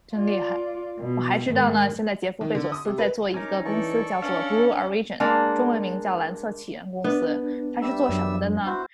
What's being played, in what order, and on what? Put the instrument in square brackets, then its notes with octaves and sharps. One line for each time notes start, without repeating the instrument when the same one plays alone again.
[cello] F4 D5
B2
G#2 D#3
[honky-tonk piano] D#3
D3
D#6
C3
B4
[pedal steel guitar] C#4 D#4 [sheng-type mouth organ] A#4 A#5 D6
[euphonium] E3 [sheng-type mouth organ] A4 D5 C#6
[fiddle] C#4 [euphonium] D4 [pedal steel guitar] F5
[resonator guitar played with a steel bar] G#3 A#3 D4
[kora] B3 [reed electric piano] D4
[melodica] G3 E5 E6
[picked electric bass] F#2
[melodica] E4 F#4 C5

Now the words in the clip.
真厉害！我还知道呢，现在杰夫·贝佐斯在做一个公司，叫做 Blue Origin，中文名叫蓝色起源公司。它是做什么的呢？